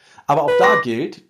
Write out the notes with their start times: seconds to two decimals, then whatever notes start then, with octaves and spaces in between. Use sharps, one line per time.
0.48 B4
0.63 C6 D6 A#6